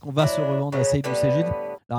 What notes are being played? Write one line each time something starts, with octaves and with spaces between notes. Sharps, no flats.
F#3 A3 D4 E4
C#3 F#3 G#3 B3
A2 D3 G3 B3